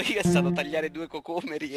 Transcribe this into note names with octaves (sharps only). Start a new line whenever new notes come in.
F3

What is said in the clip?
io è stato tagliare due cocomeri